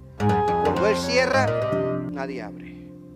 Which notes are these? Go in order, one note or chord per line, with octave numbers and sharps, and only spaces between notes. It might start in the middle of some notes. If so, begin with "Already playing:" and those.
G#2 G#4
F#2
F2
F#2
F2 C5
C#5
G#2 D#5
A#2
C3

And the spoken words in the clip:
Y cuando Él cierra, nadie abre.